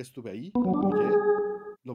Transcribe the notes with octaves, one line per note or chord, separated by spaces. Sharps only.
B3
F#3
D4
G3
G#4